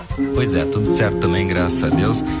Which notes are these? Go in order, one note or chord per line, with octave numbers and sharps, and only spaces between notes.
C#3
C#3
F3
F3
C3
D#3